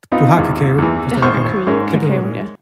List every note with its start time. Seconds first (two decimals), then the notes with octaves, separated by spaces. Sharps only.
0.12 B3 C4 D#4 F4
0.37 G#1 E2
0.78 E2 E3
1.22 G#1 C5 C#6 F6
1.67 G#2 G#3 C#4 A#4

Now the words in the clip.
du har kakao. Jeg har kakao, kakao ja.